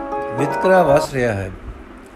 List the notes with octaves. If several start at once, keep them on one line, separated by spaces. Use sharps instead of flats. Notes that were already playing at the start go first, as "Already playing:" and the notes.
Already playing: C#4 E4
G#4
G3 A#3 E4 G#4
B4
C#5
D#5
D#4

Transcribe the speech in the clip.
ਵਿਤਕਰਾ ਵਸ ਰਿਹਾ ਹੈ।